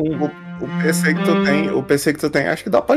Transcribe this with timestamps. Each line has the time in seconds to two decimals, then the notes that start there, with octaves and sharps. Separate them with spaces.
0.10 F3
0.63 F3
1.16 G3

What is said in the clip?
nenhum. O, o PC que tu tem, o PC que tu tem, acho que dá pra